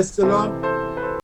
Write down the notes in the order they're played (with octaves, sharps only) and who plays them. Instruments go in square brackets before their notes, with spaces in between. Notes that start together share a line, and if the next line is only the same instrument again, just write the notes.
[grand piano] C3 E3 A4 C5
A4 C5
B4
A4 C5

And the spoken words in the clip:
اصطلاح